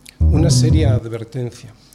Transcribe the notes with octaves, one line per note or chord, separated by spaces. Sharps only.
D#2
A1 F2 C#3
B2
D#1 F2 D#3
A2